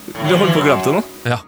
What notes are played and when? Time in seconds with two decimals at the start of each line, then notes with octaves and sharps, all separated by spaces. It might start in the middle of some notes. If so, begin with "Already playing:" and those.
0.15 A2
0.24 F#3
0.34 F3
0.43 E3
0.53 F#2